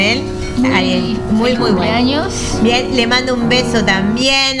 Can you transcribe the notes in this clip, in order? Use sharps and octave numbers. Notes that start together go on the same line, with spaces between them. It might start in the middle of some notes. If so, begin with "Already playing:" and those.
Already playing: G#2 F#3 C#4
B1 A2 F#3
F#1 F#2 C#3 F#3 B3
A2 F#3 C#4 F#4
D#2 D#3 F#3 B3